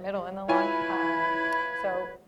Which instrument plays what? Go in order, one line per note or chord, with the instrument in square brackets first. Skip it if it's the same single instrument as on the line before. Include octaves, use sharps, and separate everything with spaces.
[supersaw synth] E4 [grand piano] F4 C#5 G#5 [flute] B4 [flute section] B5 G#6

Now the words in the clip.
middle, and the long. Um, so,